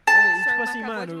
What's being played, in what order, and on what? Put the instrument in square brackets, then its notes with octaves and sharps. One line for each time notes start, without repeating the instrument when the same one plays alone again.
[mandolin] A5